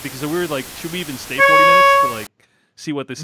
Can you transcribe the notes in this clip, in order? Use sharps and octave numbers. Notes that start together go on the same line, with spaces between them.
C#5